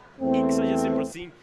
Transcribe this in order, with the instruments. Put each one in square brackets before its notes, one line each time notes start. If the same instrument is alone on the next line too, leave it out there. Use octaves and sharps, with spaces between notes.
[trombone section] E2 A3 C4